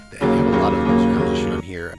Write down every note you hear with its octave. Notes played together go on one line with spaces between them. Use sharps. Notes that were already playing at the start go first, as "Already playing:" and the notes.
D#2 C#3 F#3 A#3
D#2 C#3 F#3 A#3
D#2 C#3 F#3 A#3
D#2 C#3 F#3 A#3